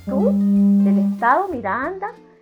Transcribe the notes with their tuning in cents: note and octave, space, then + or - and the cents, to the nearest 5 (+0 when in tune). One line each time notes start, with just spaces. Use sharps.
G3 +35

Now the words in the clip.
Tur, del estado Miranda,